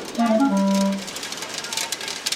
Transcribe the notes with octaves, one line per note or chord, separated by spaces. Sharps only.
A#3
A3
C#4
G3